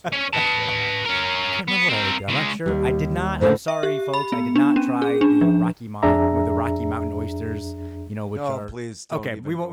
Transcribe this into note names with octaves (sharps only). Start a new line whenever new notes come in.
C#4
B4 A5
C#4 A#4
B3
C4 A#4
C#3 G#3
D#2 G3
A2 D3 A#3 C5
E5
G4
B5
B3
D4
C#4
G#4
D4
F3
F2 D4 G#4 E5 A#5